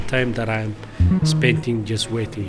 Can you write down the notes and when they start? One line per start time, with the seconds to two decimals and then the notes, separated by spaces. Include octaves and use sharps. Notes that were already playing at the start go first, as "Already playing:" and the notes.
1.00 F2
1.11 F#3
1.22 D#3